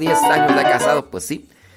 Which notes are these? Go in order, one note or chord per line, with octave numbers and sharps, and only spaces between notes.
D4 E4 B4 D5
B4 C5 F#5 A#5
B2 F#4 F#5
G3 C4 C#4 F#4 G4 D5
F4 F#4 D5 D#5 F#5
A#3 B4 C5 D#5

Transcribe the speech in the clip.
10 años de casado, pues sí.